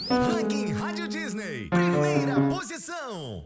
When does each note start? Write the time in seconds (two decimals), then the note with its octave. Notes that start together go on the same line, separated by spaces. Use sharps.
0.10 B3
0.26 A3
0.42 G#3
1.72 F3
1.93 D3
2.15 C#3
2.36 C#3